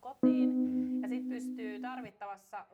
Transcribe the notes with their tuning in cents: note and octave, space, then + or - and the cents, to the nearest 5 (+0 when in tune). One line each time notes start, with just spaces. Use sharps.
B3 +45 D#4 -20